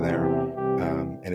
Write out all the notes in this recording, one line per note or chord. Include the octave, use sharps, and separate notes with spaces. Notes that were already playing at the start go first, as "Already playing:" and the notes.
Already playing: E2 C3 E3
G4
C2 C3 E3 G4